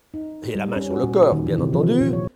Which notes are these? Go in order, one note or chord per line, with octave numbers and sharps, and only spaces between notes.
D#4
G3
C#4
F#4
A#2
D#3
E3
C3
F3
A#2
C#5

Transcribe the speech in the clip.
et la main sur le cœur bien entendu,